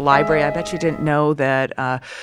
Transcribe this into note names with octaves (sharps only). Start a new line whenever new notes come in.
G#3 E5
D#5